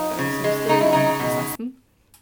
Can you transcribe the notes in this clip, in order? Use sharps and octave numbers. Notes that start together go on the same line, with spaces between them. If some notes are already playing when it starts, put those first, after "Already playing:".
Already playing: D#4
C#3
G#3
C#3 D#4
E4
C#3 D#4
B2